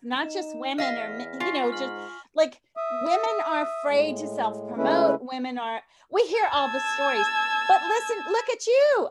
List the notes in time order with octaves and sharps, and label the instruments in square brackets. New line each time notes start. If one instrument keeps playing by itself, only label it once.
[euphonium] D#4 [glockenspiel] E7
[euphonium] E2 [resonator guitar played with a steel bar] D#5 F5 [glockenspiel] F6 A#6 B6
[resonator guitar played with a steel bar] F4 [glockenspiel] G#5 C#6 B6
[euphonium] G#2 [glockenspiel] F6 F#7
[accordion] E5 D#6
A2 G#3
C#3 G#3 A3 C#4 E4 B4
[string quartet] A5 E6 G#6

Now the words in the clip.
Not just women or you know just like women are afraid to self promote. Women are we hear all the stories. But listen, look at you.